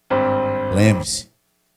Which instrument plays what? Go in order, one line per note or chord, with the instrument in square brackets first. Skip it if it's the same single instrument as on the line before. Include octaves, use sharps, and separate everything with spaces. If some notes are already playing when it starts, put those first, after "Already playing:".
[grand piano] G#1 G2 G3 [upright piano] C4